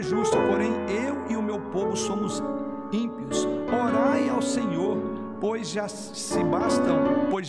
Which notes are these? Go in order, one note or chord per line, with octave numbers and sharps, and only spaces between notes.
F#4
G#4
A4
F2 F3 G#3 B4
A2 F#3 A3 A4
G#4
G#4
D4
C#4
A2 F#3 A3 D4
B3
C#4
B3
C#4
C#4
G#2 F#3 A3
F2 F3 A3 D4
C#4
B3
C#4
D4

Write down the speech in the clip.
justo, porém eu e o meu povo somos ímpios. Orai ao Senhor, pois já se bastam, pois